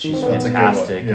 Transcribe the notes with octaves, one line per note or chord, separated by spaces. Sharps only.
D#3
C4
B3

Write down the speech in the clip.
She's That's a good one, fantastic yeah.